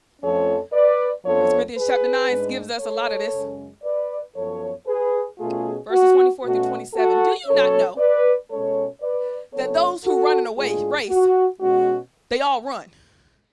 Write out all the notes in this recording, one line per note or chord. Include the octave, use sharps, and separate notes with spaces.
F2 F3 A3 C#4 A4 C#5
B4 D5
F2 F3 B3 D4 A4 C#5
G#4 B4
G#2 G#3 D4
A4 C#5
F#2 C#3 G#3 C#4
B4 D5
F#2 F3 B3 A4 C#5
G#4 B4
B2 A3 C#4 F4 G#4
F#4
B2 A3 C#4 F#4
F#4 A4
B2 F#3 C#4 A4 C#5
B4 D5
B2 G#3 C#4 A4 C#5
B4 D5
C#3 F#3 B3 D4 A4 C#5
F#4 A4
A2 G#3 D4 F4 G#4
F#4
B2 G#3 C#4 F#4